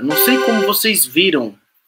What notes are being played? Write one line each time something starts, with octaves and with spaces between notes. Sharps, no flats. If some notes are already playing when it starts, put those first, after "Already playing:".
G4 C5 F#6